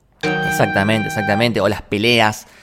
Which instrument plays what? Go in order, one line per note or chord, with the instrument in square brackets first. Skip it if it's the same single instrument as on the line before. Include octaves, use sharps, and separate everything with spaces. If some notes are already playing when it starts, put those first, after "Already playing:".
[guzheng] D#3 F#3 [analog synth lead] G5